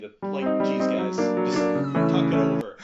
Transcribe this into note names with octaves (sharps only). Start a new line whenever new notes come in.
G3
C4 D#4
G3
C4 D#4
F#3
A#3 D4
F#3
A#3 D4
C#3
E3 A3 C#4
C#3
E3 A3 C#4